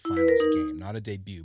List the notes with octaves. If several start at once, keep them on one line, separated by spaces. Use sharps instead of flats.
E4
B4
A#4
D#4